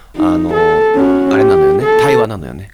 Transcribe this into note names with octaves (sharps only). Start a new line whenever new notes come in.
D#4
A4
C#4 F#4
G4
A4